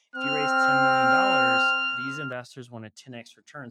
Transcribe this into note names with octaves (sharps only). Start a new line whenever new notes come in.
C4 F6